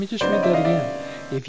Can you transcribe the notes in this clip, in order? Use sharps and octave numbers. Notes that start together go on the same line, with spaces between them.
C#3 F#3 B3 D#4 C5 D5
C#5 D#5
D5 E5
D#5 F5
D5 E5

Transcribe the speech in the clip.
me just read that again. If